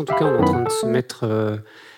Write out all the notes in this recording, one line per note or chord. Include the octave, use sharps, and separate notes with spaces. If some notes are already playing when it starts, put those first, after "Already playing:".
G4 E5 F5 B5
G#4 A4 C5
F#2 D#3 B3 C#4 E4 B5
F#5
A4
A3